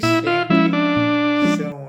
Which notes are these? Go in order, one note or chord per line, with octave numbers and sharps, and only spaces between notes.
A#2 E4
F4
F3 G#3 C#4 E4
D4
A#2
F3 G#3 C#4